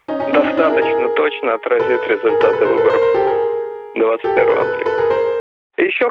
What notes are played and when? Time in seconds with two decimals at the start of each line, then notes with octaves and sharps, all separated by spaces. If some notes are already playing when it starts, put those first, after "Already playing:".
0.08 C#4 D#4
0.20 C#4 D#4
0.33 C4 D4
0.44 C#4 D#4
0.57 D4 E4
0.69 G#4 A#4
0.82 G#4 A#4
1.80 A4 B4
2.28 G#4 A#4
2.40 A4 B4
2.53 A4 B4
2.65 A#4 C5
2.77 A4 B4
2.90 A#4 C5
3.02 A#4 C5
3.14 G4 A4
3.26 G#4 A#4
4.24 G4 A4
4.36 G#4 A#4
4.49 A4 B4
4.61 A4 B4
4.86 A4 B4
4.98 G#4 A#4
5.10 A#4 C5